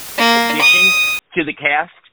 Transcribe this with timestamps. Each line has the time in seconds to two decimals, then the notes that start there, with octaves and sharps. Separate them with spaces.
0.18 A#3
0.61 D#6